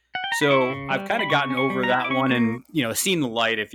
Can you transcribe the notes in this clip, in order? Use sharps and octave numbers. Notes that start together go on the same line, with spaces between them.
F#5
G5
A#5
B5
E4 C#6
C#3
G3
G3
B5
C#3 C#6
C#4
C#6
G3
A#5
E4
D6
C#4 C#6
A#3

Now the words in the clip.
So I've kind of gotten over that one and you know seen the light, if